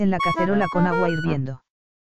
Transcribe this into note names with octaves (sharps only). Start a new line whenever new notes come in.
C#6
E4
C#3
C#6
D4
A#4
F#6
E2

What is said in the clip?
en la cacerola con agua hirviendo.